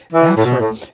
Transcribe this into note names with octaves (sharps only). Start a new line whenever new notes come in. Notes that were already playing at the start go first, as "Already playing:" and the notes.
E3
A2
B2
A2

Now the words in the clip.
effort.